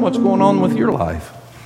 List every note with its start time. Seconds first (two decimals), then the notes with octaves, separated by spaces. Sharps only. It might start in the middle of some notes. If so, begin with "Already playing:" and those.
Already playing: C4
0.15 A#3
0.38 D3
0.60 A#3